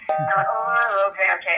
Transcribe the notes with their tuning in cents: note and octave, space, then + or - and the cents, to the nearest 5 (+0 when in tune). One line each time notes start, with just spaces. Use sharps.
D#5 +0 G5 -15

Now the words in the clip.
And I went, oh, okay, okay.